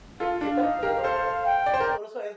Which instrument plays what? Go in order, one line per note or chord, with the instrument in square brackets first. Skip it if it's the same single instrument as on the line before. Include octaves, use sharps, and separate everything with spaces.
[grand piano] F4 A4 [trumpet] F5
[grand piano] D4
D#4
G4 A#4
A4 C5
[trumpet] G5
[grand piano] D5
C5
A#4